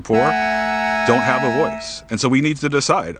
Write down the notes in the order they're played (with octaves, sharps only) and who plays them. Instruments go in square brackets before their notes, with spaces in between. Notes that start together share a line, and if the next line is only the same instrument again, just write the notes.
[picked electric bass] A3 [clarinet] E5 [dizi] F#5 [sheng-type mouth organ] G#5 A#5 E6